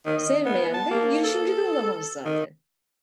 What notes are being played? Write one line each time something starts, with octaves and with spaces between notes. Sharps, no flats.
D#3
D#5
B3
A5
A#3
A4
D#3